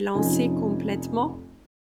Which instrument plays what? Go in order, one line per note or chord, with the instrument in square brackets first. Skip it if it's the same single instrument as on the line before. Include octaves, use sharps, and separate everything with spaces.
[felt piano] F1 F2 C#4 D#4 F4 G#5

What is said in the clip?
lancé complètement.